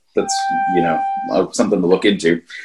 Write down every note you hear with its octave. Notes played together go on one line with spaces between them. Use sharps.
G5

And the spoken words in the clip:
that's you know uh, something to look into.